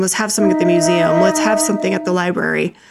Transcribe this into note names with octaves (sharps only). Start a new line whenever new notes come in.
D#4 E5